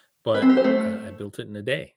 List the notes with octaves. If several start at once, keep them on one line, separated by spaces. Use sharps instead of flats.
B4
C4
G4
C5
A3